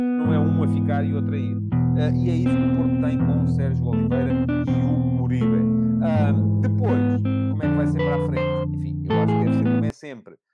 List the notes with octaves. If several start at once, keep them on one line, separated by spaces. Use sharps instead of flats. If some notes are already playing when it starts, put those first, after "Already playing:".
Already playing: B3
G#2 E3
E2 B2
C4
E2 B2
A3
B3
C4
D4
E2 B2 C4
A3
G#2 E3
B3
C4
F2 D3 D4
B4
C5
A2 E3 A4
G#4
C4
B3